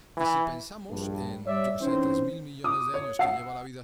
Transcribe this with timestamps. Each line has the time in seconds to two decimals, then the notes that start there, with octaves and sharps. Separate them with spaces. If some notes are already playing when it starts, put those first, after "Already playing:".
0.17 E3
0.90 A#1 G2
1.46 G3 C#5 D5 E5
1.80 E3 C4 C#4 D#4 C5
2.64 D6 D#6
2.94 C#5
3.19 F#5 E6 C7